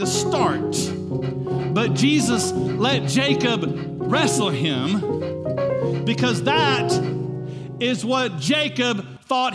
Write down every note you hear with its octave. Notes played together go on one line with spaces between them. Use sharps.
F2 C3 F#3 F#4
G#4
F#4
G#2 D#3 F#3 F4
G#4
F#2 D#3 F#3
C#2 C3 F#3
C#2 C3 F3 F#4
C#2 C3 F#3
F#2 F3 F4
F#4
F#4
C2 C3 D#3 F#3
C#2 C#3 F3
D#2 C#3 F3 G#4
D#2 C#3 F3
C2 C3 D#3 F#3 F#4
F4
G#4
C#2 C#3 F#3
G#2 F#3
G#4
F#2 D#3 F#3 A#4
C5
C2 C3 F#3 D#5
C#5
C5
C#2 C#3 F3 A#4
C2 A#2 F3
G#4
C2 A#2 F#3 A#4
G#4
F4
C2 C3 D#3 F#3 F#4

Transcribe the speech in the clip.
to start. But Jesus let Jacob wrestle him because that is what Jacob thought